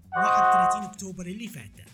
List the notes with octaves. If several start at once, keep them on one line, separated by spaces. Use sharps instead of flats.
F#4 C5 D#5 F#5